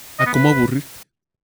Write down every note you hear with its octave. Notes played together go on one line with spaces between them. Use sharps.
D#5
B3
B4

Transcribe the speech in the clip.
a cómo aburrirte.